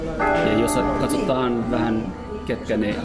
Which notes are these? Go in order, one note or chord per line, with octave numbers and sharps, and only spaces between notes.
D4 G4 G#4 E5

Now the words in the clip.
Ja jos katsotaan vähän, ketkä ne